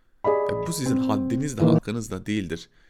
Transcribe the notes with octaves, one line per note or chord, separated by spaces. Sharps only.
G#4 D5 D#5 B5
C4
A#2 D#3 E3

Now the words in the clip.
ya bu sizin haddiniz de hakkınız da değildir.